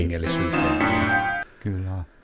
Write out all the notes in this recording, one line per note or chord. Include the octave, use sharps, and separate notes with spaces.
E3 C4
D2 C#4 D#4 F4 D#6 E7
F#2 A2 D4 G5 B6 C#7
F5 G5 G6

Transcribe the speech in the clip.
hengellisyyteen, mutta kyllä.